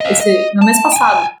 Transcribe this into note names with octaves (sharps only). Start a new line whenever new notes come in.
D#5 F5
D#5
A5
G5 G#5